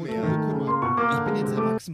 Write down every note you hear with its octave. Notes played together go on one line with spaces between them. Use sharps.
A3
D#3
A3
C#3
A#3 C6
B2 C#6
A#3 D6
D3
G#3
C3
A3 D6